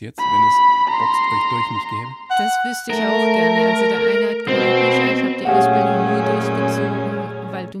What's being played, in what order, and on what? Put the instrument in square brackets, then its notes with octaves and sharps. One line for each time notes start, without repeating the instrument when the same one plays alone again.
[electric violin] B5
A#5 C6
[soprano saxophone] F#5
[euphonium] A3 [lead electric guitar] A#4
[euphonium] B2 [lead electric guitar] C4
[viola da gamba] F#2 A#2 A3 [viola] C#4 G#4 [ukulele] G4 F5 F#5